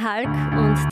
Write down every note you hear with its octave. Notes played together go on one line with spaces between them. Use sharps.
D2
D2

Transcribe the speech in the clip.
Hulk und